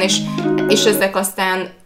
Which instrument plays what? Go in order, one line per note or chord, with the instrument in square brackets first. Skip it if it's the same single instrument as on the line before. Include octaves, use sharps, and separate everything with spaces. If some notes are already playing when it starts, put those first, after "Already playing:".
Already playing: [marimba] G#3 [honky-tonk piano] D#4
[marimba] D#3
C4
[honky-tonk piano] F4
[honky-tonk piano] D#4 [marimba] F#4
[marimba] F#4
[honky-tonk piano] C#4
[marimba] F#4